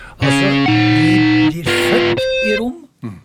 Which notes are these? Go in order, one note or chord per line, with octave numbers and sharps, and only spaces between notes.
C#3 C#4
D#4 F#5
B3 F4
C5